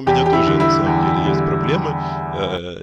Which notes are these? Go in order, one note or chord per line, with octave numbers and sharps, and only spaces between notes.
E2 G4
G4
E4
D3 G3
E4
E2
D3 G3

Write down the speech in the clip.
меня тоже на самом деле есть проблемы. Э,